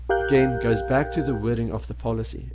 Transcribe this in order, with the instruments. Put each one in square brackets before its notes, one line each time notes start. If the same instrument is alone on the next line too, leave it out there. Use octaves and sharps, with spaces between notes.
[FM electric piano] G4 A#4 F5 G5 F#6 G6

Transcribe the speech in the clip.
again, goes back to the wording of the policy.